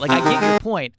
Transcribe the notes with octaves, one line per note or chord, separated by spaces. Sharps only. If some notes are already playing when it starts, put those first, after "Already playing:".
C3
D#3
G#3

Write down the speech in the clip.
Like I get your point.